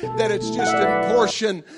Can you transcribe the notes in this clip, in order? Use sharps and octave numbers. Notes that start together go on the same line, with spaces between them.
B2 A4
A3 E4
F#5
E5
D5
F#3 B4